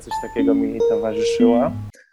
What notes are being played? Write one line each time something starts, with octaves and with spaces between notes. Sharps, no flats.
A5
C#4
A#4
B3
G#2